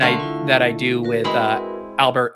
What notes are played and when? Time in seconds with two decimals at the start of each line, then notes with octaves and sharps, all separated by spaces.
0.01 D3 A3 A#4 F5 C6
0.20 E4 F4
1.03 F#4 A#4 B4
1.24 G#3 C4 E4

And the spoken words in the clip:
I that I do with uh, Albert